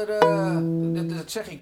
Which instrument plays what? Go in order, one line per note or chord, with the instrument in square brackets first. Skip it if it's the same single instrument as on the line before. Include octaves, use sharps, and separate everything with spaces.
[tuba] E3 [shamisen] B4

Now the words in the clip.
Eh, dat, dat zeg ik.